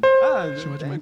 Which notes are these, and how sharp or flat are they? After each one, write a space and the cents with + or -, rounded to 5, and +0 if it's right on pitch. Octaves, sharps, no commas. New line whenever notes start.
C5 +20